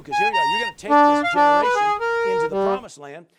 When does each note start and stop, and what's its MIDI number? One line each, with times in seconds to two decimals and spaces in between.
0.12 0.28 80
0.34 0.68 82
0.90 1.22 62
1.24 1.34 77
1.35 1.61 62
1.62 1.75 71
1.75 1.97 68
2.00 2.45 70
2.51 2.74 55